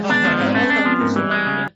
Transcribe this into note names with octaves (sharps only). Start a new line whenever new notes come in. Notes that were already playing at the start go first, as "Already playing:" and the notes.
Already playing: G#3
B3 D4
F3 B3
G#2 C4
A3 C#4
C4 D4
F3 B3
G#2 A#3
E3 G3
G#3
C#3